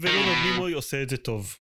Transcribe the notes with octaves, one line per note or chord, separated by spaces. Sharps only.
D#3
C#3
B2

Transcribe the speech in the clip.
ולונרד נימוי עושה את זה טוב.